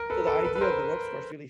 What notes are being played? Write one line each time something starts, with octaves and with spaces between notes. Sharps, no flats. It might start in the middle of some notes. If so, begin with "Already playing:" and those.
Already playing: A#4
A4 B4
A4 B4
A4 B4
B4
A#4 C5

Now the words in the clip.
So the idea of the ropes course really